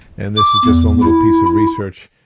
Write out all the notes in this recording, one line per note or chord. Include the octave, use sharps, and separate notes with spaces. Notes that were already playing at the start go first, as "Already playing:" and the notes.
D6
E2
E4
E4